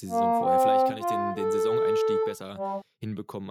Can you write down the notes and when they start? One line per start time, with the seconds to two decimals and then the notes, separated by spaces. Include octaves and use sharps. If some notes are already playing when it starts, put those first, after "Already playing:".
0.09 A#3
0.41 C4
1.00 F4
1.37 A4
2.56 G3